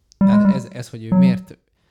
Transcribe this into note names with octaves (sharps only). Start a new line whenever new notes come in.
G3
G#3
G3
F#3